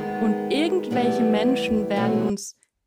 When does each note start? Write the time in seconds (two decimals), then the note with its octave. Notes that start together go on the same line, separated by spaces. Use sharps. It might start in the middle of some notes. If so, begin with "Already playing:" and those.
Already playing: D#3 G#3 B3
0.91 A2 E3 G3 B3
1.96 B2 F#3 A3 C4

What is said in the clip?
Und irgendwelche Menschen werden uns